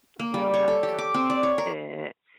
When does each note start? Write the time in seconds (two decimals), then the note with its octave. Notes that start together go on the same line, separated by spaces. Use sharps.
0.19 A#3
0.34 G3
0.54 C#5
0.68 A4
0.83 G4
0.98 D6
1.14 C4
1.30 D5
1.43 C#5
1.58 A#4